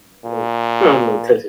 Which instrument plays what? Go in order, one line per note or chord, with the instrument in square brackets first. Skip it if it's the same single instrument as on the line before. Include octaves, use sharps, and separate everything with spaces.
[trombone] A#2